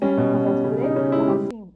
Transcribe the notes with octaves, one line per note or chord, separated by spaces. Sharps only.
G3 C#4
B2
B2
G3
C#3
C#3 D#4
C#3 C#4
G#3 E4
G3 G4